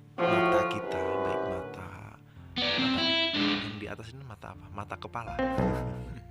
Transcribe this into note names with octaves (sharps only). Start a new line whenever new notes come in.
A2 F3 F#4
C2 F#2 B4
B3 D5
C4
E4
G#3 D4
C4
B1